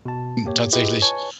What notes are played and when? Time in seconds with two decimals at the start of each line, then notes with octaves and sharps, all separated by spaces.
0.05 B2 A5
0.45 A#3 G4 C#5
0.73 E4 F4 G4 G#4 B4 D#5
1.02 B4 C#5 G#5 A5 C#6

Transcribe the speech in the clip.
tatsächlich